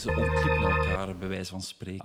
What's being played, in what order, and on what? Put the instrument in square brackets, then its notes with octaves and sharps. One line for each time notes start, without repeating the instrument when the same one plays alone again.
[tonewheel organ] D#2 A#4 C5 A5 D#6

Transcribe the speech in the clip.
Ze ontliepen elkaar, bij wijze van spreken.